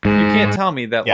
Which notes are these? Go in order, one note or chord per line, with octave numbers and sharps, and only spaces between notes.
G#2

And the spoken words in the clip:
you can't tell me that Yeah.